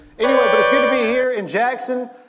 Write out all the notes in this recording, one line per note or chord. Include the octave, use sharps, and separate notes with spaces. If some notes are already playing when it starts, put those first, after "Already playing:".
B4 C#5 D5 G5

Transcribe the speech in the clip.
anyway, but it's good to be here in Jackson.